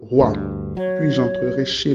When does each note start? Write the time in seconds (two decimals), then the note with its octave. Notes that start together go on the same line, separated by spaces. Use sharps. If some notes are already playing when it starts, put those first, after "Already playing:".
0.20 D2 G2
0.77 F#3 C#5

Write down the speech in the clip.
roi. Puis j'entrerai chez